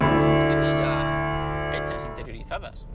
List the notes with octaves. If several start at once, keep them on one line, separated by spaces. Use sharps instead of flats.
D2 E4